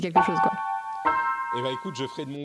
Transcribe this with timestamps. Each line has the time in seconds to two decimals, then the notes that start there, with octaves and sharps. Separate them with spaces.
0.16 G5 A5 C#6 F#6
1.05 A#5 C6 E6 G6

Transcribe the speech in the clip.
quelque chose, quoi. Eh ben écoute, je ferai de mon